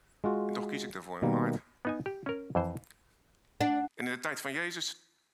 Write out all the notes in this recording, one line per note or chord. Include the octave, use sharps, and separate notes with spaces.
G#3 F4 F#4
B2 D#3 G3 A#3
B3 D#4 G#5
G4
C#4 A#4
F2 E3 C5
D4 F#5